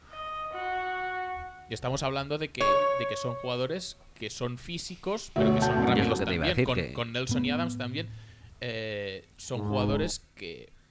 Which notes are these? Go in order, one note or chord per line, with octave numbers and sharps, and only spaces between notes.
D#5
F#4
C#5
D2 B2 C#5 E5
F#5 A5 G6
C2 F#2
A2 B3
G#2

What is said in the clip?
Y estamos hablando de que, de que son jugadores que son físicos, pero que son rápidos que también. con, que- con Nelson y Adams también eh, son jugadores que,